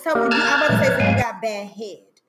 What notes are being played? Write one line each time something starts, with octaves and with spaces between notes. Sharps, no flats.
A#3 G4 A#4
A5 A#5 F6 F#6 G#6 A6
A#2 E3 F#3 G#3 A3
B4 C#5
G#2 F#3 G#3 F5 G#5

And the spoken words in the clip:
So you, I'm about to say. So you got bad head,